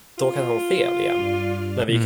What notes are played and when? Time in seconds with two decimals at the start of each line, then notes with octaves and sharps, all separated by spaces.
0.18 F4
1.13 G2 D5 F6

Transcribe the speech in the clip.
då kan han ha fel igen. Men vi Mm.